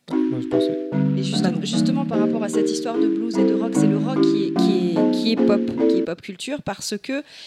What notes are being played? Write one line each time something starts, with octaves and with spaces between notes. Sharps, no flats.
C4 D#4 F#4
D#4 G4 B4 E5
D3 G3 C4
F#3 A3 D4
E3 G3 A#3 D#4
A#3 D#4 G4 C5 D#5
D#4 G4 A#4
C#4 E4 G#4
G3 C4 E4 A4 C5
D#3 G#3 C4 D#4
C#4 E4 G4
F#3 A3 C#4 F4
B3 D#4 G#4 C5 D#5
A#3 C#4 F4 G#4 C5
C4 E4 A4 D5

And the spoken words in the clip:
Ah, ouais, je pensais. Et justement, Bah justement, par rapport à cette histoire de blues et de rock, c'est le rock qui est, qui est, qui est pop, qui est pop culture, parce que,